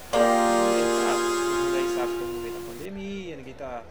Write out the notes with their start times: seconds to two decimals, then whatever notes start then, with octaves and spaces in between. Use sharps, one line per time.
0.13 A#3 C#4 F4 G4 G#4 A#4 C5 D5